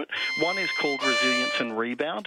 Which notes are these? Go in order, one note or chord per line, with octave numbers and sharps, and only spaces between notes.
C6
D5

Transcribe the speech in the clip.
it. One is called Resilience and Rebound,